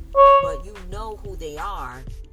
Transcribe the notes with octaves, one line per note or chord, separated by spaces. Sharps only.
C#5